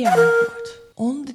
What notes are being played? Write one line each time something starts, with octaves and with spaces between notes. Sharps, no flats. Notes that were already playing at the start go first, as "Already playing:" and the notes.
F5
F#5
A#4